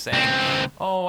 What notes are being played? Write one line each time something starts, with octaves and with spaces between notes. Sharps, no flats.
C#2 C4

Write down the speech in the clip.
saying, "Oh,